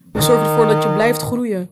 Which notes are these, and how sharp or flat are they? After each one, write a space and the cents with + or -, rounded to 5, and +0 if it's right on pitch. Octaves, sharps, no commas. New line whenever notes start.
D#3 -15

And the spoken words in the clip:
Hoe zorg je ervoor dat je blijft groeien?